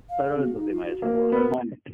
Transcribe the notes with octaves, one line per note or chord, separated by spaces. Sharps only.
F5
G#4
F#4
D#4
F4
F#4
A#3
B3